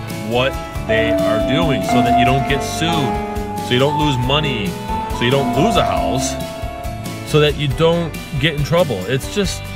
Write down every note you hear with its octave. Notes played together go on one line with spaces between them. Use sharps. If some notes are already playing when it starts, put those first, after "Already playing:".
Already playing: G#5
E4
D4 E5
C4
B3 F5
A3
G#3 G#5
A5
G#3
A3 A5
B5
B3 F5
E5
F5
C4